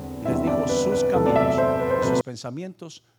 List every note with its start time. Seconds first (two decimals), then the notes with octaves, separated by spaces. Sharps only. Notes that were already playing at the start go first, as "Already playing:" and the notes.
Already playing: E2 D3 G3 C4
0.25 E2 D3 G3 C4 E4 E5
0.47 D5
0.69 B4
0.92 B4
1.14 E2 C3 F#3 A3 A4
1.26 D5
1.36 E5
1.58 C5
1.80 B4
1.91 C5
2.02 C3 F#3 A3 B4